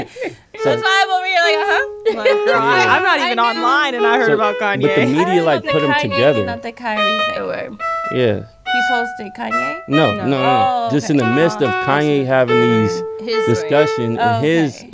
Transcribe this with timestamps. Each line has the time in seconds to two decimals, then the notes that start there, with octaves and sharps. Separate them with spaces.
0.58 A4
1.43 G#4
2.28 G#4
2.71 F#4
3.55 E4
3.98 G#4
4.41 B4
4.84 A4
5.68 C#5
6.11 C#5
6.96 D#5
7.81 E5
8.66 F#5
9.51 E5
9.93 D#5
10.36 C#5
11.21 F#4
11.63 F#4
12.47 A4
13.33 A4
13.75 A4